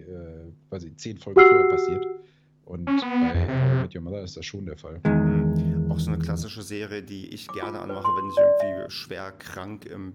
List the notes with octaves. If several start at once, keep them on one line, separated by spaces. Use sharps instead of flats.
F#4 G4 F#5 E6 F6 C7
C#4
B3
F2
C3
E2 D#3 G#3
D6
F4
B4
C6
D5
E5